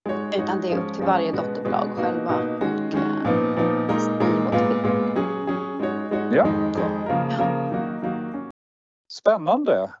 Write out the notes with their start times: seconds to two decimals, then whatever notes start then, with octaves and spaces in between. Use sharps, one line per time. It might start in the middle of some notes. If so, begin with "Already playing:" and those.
0.06 G#3 D#4 F#4 C#5
0.38 G#3 D#4 F#4 C#5
0.70 F3 G#3 C#4
1.01 F3 G#3 C#4
1.33 B2 G#3 B3 F#4
1.65 B2 G#3 B3 F#4
1.97 B2 A#3 D#4 F#4
2.29 B2 A#3 D#4 F#4
2.61 D#3 G#3 C#4 F#4
2.92 D#3 G#3 C#4 F#4
3.25 A#2 F3 B3 D#4
3.56 A#2 F3 B3 D#4
3.88 A#2 G#3 D#4 A#4
4.20 A#2 G#3 D#4 A#4
4.52 A#2 G#3 B3 F4
4.84 A#2 G#3 B3 F4
5.16 F#3 C#4 G#4
5.47 F#3 C#4 G#4
5.80 G#3 D#4 F#4 C#5
6.11 G#3 D#4 F#4 C#5
6.42 F2 D#3 G#3 D#4
6.75 F2 D#3 G#3 D#4
7.06 C#3 F3 A#3 F4 A#4
7.39 C#3 F3 A#3 F4 A#4
7.70 D#3 F#3 A#3 D#4 F#4
8.02 D#3 F#3 A#3 D#4 F#4
8.34 C#4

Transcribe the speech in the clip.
Utan det är upp till varje dotterbolag själva och eh, see what fit. Ja. Så. Ja. Spännande.